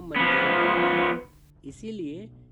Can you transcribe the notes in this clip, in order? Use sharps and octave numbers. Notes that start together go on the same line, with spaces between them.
F3 B3